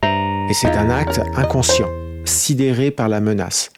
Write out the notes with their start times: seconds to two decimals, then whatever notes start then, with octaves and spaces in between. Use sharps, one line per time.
0.03 G2 C5 E5 A#5
0.65 E2 D#4 F4
1.07 C#4 A#4
1.43 D#5
1.69 C5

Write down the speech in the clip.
et c'est un acte inconscient, sidéré par la menace.